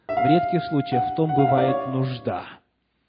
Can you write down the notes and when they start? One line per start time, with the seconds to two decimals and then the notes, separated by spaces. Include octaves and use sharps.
0.09 E5
0.17 F5
0.92 F#5
1.29 F#5
1.39 F5
1.48 E5
1.58 D5
1.67 C#5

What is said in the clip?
в редких случаях в том бывает нужда,